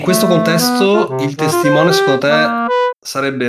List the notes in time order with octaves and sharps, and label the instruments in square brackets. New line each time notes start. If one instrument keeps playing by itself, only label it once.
[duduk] A3
B3
F4
C3
D#3
F4
C5
G4
A#3
B4